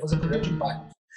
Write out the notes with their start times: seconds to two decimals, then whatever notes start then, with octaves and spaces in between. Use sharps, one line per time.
0.12 D#3
0.23 E3
0.33 A3
0.43 D#3